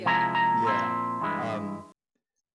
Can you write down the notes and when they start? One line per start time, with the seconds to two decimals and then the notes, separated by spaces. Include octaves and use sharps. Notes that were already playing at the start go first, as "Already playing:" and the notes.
0.05 C3 F3 G#3 E4 A#5
0.35 A#5
0.63 A#2 F3 C4 E4
1.21 G2 E3 G#3 E4